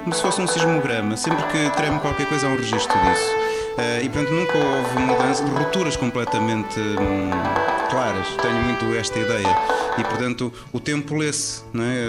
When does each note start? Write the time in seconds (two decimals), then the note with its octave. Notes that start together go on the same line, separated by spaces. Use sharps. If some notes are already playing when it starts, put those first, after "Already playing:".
Already playing: A3
0.12 E3
0.24 G3
0.48 E3
0.60 E3 B3
1.24 A3
1.31 G3 D4
1.42 E4
1.66 E4
1.77 G4
1.90 E4
2.01 G4
2.73 B3 A4
2.90 D4
3.07 E3
3.78 D3
4.14 B4
4.49 E3
4.61 G3
4.73 E3
4.85 A3 A4
4.97 A3
5.09 B3
5.20 G4
5.55 E4 B4
6.26 D4 B4
6.62 A4
6.97 B3 D4
7.32 A3 E4
7.45 G3
7.56 E3
7.68 G3
7.80 A3
7.92 E4
8.04 G4
8.39 E4 G4
9.10 B4
9.45 D4 A4
9.57 A3
9.69 E3
9.81 E3 A4
9.92 G3
10.05 G3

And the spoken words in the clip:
Como se fosse um sismograma. Sempre que treme qualquer coisa há um registro disso. Uh, e portanto nunca houve mudança, rupturas completamente hum, claras. Tenho muito esta ideia. E portanto o tempo lê-se, não é?